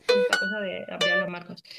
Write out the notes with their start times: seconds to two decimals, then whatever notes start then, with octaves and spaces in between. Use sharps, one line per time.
0.09 B4
0.33 F#6
1.01 D5